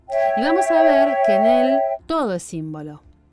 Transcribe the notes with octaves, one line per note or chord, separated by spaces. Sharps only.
C#5 E5 G5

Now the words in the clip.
Y vamos a ver que en él todo es símbolo.